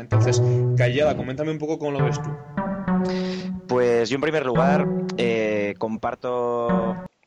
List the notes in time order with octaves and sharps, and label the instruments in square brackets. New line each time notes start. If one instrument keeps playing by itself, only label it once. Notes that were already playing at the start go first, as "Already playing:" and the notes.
[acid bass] A2
B2
D3
G3
F#3
E3
F#3
F#3